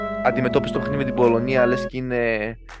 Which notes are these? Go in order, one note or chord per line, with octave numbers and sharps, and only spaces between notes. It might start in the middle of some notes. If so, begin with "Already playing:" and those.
Already playing: G3 G#3 E5
A#2
G#3 C#5
G#3
B2 C#5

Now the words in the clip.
αντιμετώπισε το παιχνίδι με την Πολωνία λες και είναι